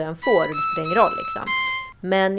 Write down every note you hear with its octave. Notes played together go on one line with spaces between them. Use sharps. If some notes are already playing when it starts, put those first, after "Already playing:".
B5
E6
E6
C6